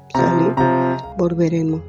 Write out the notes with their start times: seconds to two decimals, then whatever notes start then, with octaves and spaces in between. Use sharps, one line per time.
0.14 C3 F3 A#5
0.57 C3 F3 A#5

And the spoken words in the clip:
salir, volveremos.